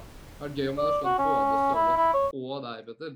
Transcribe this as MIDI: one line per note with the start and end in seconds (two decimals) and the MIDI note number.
0.78 1.00 74
1.04 1.17 66
1.18 1.70 61
1.74 1.95 64
1.96 2.12 64
2.14 2.28 73